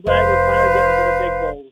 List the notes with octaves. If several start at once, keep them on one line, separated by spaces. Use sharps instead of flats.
F1 B4 C5 F5